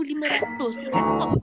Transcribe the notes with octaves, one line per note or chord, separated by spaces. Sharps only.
A#3 B6
D2 E3 A#5 C#6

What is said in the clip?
500 kau faham